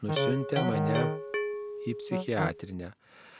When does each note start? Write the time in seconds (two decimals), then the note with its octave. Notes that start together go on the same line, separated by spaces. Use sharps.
0.08 D#3
0.16 C#3 G#4 C#5
0.56 D#3 C#5 F#5
0.64 F#3
0.71 D#3
0.95 G#4 C#5
1.34 G#4
2.12 F#3
2.38 D#3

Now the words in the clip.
nusiuntę mane į psichiatrinę.